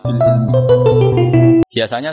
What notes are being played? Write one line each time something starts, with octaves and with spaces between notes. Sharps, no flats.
B2 D5
E5
B2
B2
C5
B2 B4
A4
B2
G4
B2
F4
B2 E4